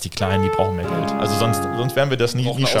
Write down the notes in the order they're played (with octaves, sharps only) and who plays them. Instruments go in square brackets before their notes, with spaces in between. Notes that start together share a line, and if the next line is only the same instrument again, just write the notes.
[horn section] A4
[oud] C#3 G3 G#3 [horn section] F4 G4 G#4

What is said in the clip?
die Kleinen, die brauchen mehr Geld. Also sonst, sonst werden wir das nie, Auch nie eine schaffen.